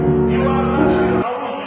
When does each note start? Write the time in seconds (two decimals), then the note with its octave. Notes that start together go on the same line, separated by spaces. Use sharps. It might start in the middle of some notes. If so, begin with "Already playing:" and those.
Already playing: D#2 D3 F#3 A#3
0.77 A#2 F#3 A#3 D#4